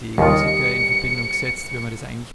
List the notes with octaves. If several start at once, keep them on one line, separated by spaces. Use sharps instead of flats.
D#2 G3 F4 G4 D#5 C#7